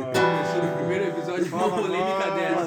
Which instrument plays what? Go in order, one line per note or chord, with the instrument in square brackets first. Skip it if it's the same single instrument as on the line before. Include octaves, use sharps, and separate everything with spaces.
[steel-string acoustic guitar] E3 G3 B3 F#4 A5